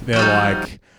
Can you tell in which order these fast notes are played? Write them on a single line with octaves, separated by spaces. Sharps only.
F3 F#4 G3 D#4